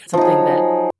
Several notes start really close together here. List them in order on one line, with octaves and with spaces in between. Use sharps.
F3 D#4 G#4 F#3